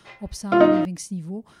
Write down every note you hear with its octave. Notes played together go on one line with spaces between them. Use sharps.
F4
D#4